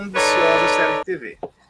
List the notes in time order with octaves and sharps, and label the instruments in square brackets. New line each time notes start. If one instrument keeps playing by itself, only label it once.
[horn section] D#4 A4 B4 C#5 D5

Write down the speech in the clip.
ambiciosa série de TV.